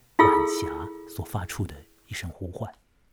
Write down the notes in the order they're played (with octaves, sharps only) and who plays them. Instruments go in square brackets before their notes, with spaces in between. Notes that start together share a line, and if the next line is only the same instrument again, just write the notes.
[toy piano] E4 F4 G#4 A4 E6